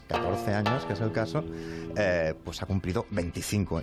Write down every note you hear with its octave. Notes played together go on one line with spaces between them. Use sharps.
A#2 F3 A#3
E2 E3 D4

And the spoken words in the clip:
14 años, que es el caso, eh, pues ha cumplido 25.